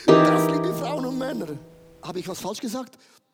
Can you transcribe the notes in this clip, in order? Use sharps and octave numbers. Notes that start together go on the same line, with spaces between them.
E3 D#4 G4 A#4